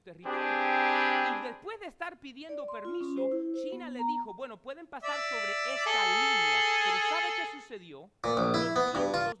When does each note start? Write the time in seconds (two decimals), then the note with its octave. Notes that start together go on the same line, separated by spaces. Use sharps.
0.25 C4 D4 G4 G#4 B4
2.49 D5
2.68 C6
2.85 F4
3.01 C#4
3.17 C5
3.31 E4
3.54 C5
3.72 B3
3.99 A#5
5.03 D5 E5
5.86 G#4 A4
8.24 A#2
8.37 A#1
8.54 E4
8.76 B3
8.95 G2
9.14 F4